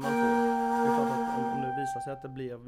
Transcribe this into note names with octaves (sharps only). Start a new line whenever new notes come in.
A#3 G5